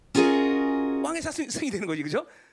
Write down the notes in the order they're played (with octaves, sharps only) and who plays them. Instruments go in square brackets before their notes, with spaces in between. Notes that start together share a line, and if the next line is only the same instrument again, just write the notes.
[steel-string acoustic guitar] C#4 F4 F#4 G#4 A#4 D#5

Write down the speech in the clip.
왕의 사승이 되는 거지, 그죠?